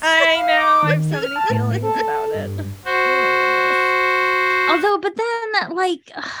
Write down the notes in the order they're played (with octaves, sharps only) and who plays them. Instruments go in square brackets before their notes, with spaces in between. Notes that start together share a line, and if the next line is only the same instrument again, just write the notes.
[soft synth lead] B5
F5
D6
D#3
F6
A5
A2
A4
G2
[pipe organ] F#4 C5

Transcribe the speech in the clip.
i know i have so many feelings about it. Oh my goodness. Although, but then like